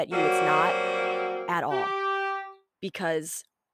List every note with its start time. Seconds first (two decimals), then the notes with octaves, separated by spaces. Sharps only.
0.11 F#3 G3 A#3 C4 F#4
1.71 G4